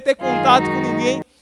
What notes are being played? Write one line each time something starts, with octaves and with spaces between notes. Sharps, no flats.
F#2 D#3 G#3 F4 G#4
D#4 F#4